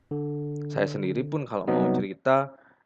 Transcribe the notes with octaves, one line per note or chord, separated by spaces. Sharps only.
D3
C3 F#3 G3 B3 D#4